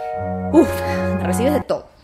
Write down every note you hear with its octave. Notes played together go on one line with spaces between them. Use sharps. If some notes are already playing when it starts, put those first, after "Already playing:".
Already playing: A#4 D#5 F#5
F#2
F2 F4 G#4 C#5 G#5
F#2
F4 G#4 B4 F#5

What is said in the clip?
uff, recibes de todo.